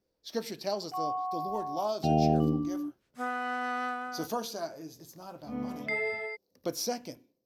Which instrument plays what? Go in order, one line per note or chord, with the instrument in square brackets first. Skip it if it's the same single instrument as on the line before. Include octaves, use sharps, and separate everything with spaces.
[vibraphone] F#5 C#6
[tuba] D#2 [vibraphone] D#5 F5 G5
[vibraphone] D4
[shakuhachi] B3
[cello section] D2 B3
[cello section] A4 E5 [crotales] C7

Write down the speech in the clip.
Scripture tells us the, the Lord loves a cheerful giver. So, first, uh, is it's not about money. But second,